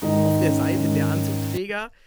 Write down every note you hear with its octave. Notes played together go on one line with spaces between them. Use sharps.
G#2 D#3 D#4
C#4
G#2 D#3